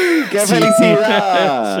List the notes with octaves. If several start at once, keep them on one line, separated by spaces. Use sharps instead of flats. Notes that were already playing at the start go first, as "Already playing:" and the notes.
E5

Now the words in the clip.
¡Qué Sí. felicidad!